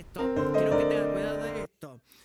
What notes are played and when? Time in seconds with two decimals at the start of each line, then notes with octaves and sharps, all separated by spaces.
0.18 C4 A#4
0.36 D3 C5
0.54 A3 C5 D#5
0.71 D3 A#4 D5